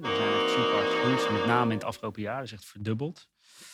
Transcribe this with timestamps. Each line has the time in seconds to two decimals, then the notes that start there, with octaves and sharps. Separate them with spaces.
0.03 E3 A#3 C4 D#4 F#4 D5